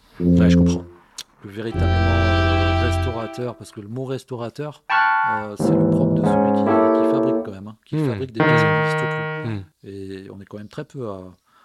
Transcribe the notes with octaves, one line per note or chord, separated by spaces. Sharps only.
F2
F1 E4 G4
G5 A5 B5 C#6 F6 F#6
D#2 G#2 E3
G#2 C#4
A#3 E4 G4 A4 C#5
D#3